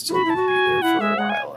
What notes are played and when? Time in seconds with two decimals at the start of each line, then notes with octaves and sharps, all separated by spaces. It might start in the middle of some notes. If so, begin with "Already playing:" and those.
0.09 E4
0.13 F#4 B5
0.25 E4 A5
0.36 F#4
0.48 G#5
0.82 E4 F#5
1.00 G#3 E5
1.18 G#3 F#5
1.30 G#5